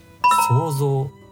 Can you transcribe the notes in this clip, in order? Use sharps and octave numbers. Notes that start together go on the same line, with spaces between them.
B5
E6
A#5